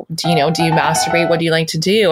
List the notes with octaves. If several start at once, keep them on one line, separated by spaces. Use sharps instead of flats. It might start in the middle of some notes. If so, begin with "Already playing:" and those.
F5 G5
F#5 G#5
G5 A5
G#5
G5 A5
F#5
G5
E5 F#5